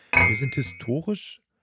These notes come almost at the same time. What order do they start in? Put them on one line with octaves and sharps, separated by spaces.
D#7 C#7 C7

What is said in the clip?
Wir sind historisch